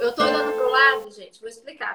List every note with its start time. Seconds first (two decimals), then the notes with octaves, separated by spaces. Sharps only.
0.20 A4 C5 F5 G5